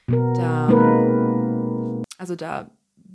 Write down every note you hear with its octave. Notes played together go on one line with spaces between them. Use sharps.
B2 B3 A#4
G#3 A#3 C4 D#4 A#4 B4